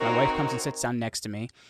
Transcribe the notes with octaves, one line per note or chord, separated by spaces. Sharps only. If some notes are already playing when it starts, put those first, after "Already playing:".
Already playing: C4 D#4 F#4 A#4 C#5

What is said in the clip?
My wife comes and sits down next to me,